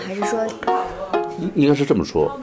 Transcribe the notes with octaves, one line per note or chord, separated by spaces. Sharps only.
F4 G#4
F#4 A#4
F4 G#4